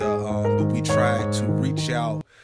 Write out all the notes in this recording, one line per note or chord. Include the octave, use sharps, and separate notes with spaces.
G#2 G#4
G#2
A#4
D#3
G#2 C#5
G#2
D#3
D#3